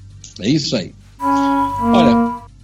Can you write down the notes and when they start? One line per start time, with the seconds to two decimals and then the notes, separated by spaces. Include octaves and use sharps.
1.21 C#4 B5
1.80 A#3